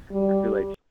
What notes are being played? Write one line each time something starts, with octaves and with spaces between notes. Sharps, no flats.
G3